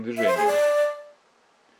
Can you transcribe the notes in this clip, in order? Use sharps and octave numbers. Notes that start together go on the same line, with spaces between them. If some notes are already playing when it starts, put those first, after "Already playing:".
E5
C5
G#4
D5